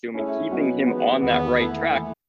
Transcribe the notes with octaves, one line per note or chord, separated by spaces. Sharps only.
A3 C#4 E4 G#4 C#5 E5
F#3 B3 F#4 B4 D#5
E3 G#3 B3 D#4 F#4 B4
E2 D#3 G#3 B3
D#3 A3 E4 A4
E3 A3 E4